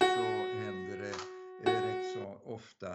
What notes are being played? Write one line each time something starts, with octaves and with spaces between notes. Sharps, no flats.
F#4
F#4